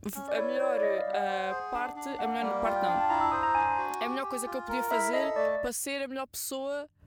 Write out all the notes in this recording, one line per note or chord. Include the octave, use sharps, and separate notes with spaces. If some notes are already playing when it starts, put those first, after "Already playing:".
C#4
D5
E4 C#5
C#5
E4 D5
D5
G3 D#5
F5
G3
F#5
C5
G#4
D4
D4
A#3 F#5
G3 F5
F4 G5
G5
D4 G5
A5
E4 A#5
E6
C5 D#6
A#5
D4 G#5
F#4
G4
G4
F4
A#4
E4 E5
A4 D#5
A3 D5